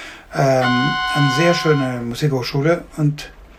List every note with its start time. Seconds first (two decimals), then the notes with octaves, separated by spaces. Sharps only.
0.62 F#5 C6